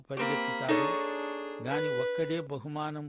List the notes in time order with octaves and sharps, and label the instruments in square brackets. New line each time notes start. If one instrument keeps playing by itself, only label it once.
[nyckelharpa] A#3 B5 [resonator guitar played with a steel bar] C4 G4
[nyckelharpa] D4 G#4 [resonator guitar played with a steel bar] D#4 A4 C#5
[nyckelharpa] B4